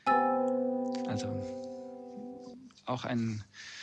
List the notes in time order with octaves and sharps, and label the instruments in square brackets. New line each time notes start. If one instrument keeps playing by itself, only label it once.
[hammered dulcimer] C3 B3 [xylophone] G#5 E6 A6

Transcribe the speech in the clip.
Also auch ein,